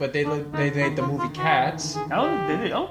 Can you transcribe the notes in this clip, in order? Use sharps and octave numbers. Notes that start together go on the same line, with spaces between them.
D3 D4
D3 D#4
D#3 E4
F4
F4
E3 F#4
E3
D#3
D3
G#4
G4
C3